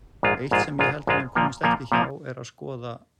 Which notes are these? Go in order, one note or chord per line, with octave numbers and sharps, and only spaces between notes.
A#1 G#2 G#3 F4
A#1 G#2 G#3 F4
A#1 G#2 G#3 F4
A#1 G#2 G#3 F4
A#2 F3 A#3
A#2 F3 A#3
A#2 F3 A#3